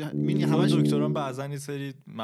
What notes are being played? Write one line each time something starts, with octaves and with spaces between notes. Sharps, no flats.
D2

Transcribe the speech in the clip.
می خب همش دکتران بعضا یه سری